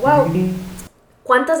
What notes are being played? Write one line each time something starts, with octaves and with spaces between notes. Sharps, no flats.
C#3
D3
E3
F#3